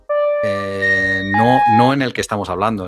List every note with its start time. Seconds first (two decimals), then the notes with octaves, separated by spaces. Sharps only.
0.09 D5
0.82 A#6
1.34 G#5